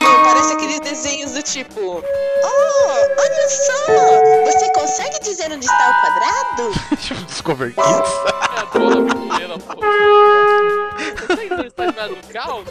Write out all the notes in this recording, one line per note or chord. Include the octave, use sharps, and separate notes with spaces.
D#4 C#6 D#6
C#5
A4 F#5
G#5 A#5 B5 F#6 G6
C#5 E5 B5 C6 D6 E6
A3 A#3 C4 F4 G4 A#4
G#4